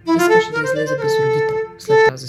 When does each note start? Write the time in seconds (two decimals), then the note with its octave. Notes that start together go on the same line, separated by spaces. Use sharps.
0.06 E4
0.18 F4
0.29 A4
0.52 A#4
0.63 C5
0.75 D5
0.85 C5
0.97 A#4
1.02 A4
1.88 A4